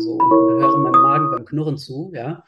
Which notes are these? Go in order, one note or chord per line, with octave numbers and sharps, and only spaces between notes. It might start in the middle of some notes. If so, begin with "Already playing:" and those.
Already playing: E4
B5
E4 A#4 C#5 C#6
C#6
D#6